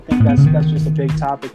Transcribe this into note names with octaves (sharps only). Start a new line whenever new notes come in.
B3
A2
B3
C#3
D#3